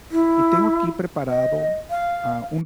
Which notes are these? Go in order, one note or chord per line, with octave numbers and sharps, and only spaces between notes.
E4
D#5
F5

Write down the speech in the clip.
y tengo aquí preparado ah, un